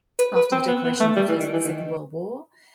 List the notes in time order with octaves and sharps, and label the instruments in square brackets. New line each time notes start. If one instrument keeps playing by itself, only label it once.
[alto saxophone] B4
B4
C4
B3
B3
A3
G3
E3
D#3
E3
D#3